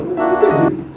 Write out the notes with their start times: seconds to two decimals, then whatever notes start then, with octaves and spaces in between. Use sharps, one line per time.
0.17 A#3 D4 F#4 E5
0.41 E5
0.51 D#5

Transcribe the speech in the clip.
Não, não entendi.